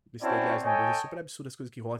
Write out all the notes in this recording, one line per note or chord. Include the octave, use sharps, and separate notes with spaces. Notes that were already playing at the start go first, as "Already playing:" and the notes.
C4 C#4 E4 F#4 D5 A5
A4 C#5 D#5 G5 G#5